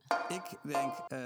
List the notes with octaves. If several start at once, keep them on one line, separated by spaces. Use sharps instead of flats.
F4
F4